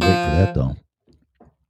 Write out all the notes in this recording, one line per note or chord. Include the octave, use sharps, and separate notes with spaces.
F3